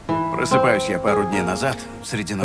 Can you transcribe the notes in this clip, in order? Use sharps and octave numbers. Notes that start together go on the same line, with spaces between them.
E3
C4
G#4
A#3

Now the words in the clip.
Просыпаюсь я пару дней назад, среди ночи.